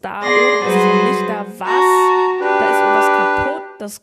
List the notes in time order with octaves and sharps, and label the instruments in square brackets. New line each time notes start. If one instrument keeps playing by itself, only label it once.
[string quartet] B3 G#4 D5 C6 A#6
F#3 G3 F#4 G#4 B4 C5
[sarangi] F#4 [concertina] A5 A#5
[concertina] D4 B4 [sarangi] G4